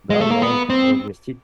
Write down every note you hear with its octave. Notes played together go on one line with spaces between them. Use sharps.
G#3
A3
A#3
B3
C4